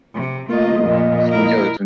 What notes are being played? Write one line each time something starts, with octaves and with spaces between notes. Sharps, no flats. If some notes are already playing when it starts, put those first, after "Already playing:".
C3
A3 A#3 F4 D#5
F2 A#2
E4 A#4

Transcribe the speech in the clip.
Ну, я этого